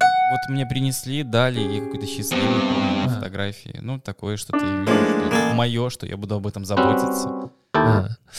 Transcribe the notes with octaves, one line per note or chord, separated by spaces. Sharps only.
F#5
C#4 G4 G#4
E2 G2 C3 B3 C4
D4
A2 F3 G#3 A#3 D4
A1 A#3 G#4 A4
G3 C4 C#4 F#4 B4
D#2 E4 A4 G5 A5